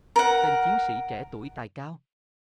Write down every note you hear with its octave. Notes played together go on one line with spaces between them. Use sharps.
A#4 F#5